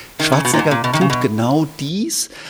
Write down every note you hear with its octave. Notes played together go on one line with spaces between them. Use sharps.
D#3
C#3
B2
A#2
G#2
A#2
B2
D#3
C#3
B2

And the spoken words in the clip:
Schwarzenegger tut genau dies.